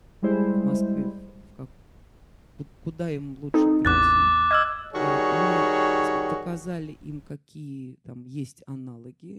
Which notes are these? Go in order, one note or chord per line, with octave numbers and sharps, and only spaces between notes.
G3 G#3 E4 C5
C4 D#4 A4
A1 E2 D6 F#6 A6
D#5 E6 F6 G#6
D#3 G3 F#4 G#4 C#5